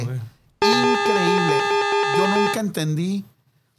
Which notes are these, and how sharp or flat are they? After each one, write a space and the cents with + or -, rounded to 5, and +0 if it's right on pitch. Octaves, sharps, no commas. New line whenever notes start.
G#4 -35 A5 +0